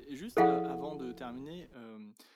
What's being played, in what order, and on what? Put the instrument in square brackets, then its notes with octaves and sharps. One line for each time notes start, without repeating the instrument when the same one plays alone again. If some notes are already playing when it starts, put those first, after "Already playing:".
[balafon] F3 E4 G#4 [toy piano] A4 F5 F#5